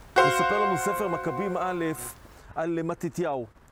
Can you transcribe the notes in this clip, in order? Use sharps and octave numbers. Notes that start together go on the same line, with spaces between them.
F#4 C5 F5